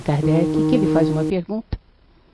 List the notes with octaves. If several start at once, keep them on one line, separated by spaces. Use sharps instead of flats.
D#3
D#3
D#3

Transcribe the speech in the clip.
Kardec, que ele faz uma pergunta